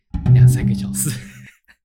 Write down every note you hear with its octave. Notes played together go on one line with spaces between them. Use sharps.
C#4
B2
B2
D4
G3